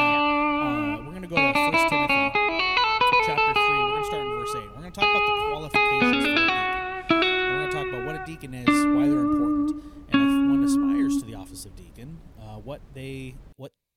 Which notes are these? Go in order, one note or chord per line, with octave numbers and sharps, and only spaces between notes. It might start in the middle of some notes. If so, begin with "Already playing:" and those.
Already playing: D4
C#4
D4
E4
D4
C#4
G#4
E4
F#4
B4
A4
B4
B4
A4
A4
G#4
G#4
G#4
B3
C#4
D4
E4
F#4
E4
F#4
D4
C#4